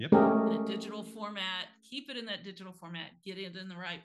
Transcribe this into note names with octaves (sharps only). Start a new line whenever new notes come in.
G#3 A3 C#4 G4 G#4 A#4